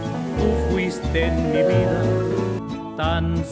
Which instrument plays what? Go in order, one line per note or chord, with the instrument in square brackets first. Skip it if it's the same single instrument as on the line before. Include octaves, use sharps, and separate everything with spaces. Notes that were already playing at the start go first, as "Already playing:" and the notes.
Already playing: [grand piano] E3 [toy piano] C#5
[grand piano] B3
[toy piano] G4
[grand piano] A#3
[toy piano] D5
B4
[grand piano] B3 [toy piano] E5
[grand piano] A#3
[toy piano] C#5
[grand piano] F#3
[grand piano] F#3 [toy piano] D5
[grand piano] F#3
[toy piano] A#4
[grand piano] G3